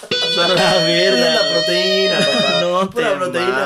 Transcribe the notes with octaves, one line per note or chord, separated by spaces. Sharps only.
B4
D#5